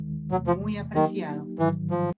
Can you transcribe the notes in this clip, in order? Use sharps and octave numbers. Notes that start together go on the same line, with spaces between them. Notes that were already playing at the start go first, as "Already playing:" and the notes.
Already playing: D#2 D#3 G#3
E2 C3 E3 F#3 A3
F3
D#3 F#3 A#3 D#4 G4
G#2 D#3 E3 F#3
F3